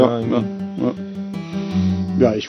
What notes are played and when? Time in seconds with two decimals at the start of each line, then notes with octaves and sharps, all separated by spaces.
0.22 A2 G4
0.41 G3
0.59 G3
0.78 G3
0.97 G3
1.15 G3
1.33 E3 E4
1.53 G3
1.71 F#2
1.89 G3
2.08 F#2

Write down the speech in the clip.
Ja, ja, irgendwie. Ja. ich